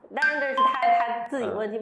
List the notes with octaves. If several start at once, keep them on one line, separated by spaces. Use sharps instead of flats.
G6
C6
F5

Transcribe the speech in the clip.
当然这是他他自己的问题，嗯。